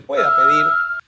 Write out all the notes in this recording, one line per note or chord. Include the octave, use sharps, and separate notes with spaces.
E5 F6